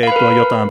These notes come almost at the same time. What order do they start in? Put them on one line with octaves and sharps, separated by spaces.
F5 B5 B4 A#4